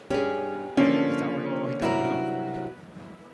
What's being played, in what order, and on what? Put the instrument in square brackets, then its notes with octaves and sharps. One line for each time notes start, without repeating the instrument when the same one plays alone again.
[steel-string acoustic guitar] G2 C#4 [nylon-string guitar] G4 G#4
[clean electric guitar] D3 A#3 D4 [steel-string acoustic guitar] F3 [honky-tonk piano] C#4
[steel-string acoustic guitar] G2 F#4 A#4 [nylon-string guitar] C3 F#3 E4